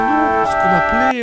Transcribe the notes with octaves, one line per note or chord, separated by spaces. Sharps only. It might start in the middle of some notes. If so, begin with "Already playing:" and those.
Already playing: A3 E4 A4 E5 G5
D4 G4 E5 G5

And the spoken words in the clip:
nous, ce qu'on appelait